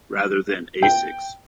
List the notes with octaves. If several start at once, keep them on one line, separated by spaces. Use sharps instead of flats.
G5